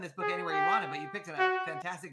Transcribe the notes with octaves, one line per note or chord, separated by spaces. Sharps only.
G#4
G4
F#4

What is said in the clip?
this book anywhere you wanted but you picked a fantastic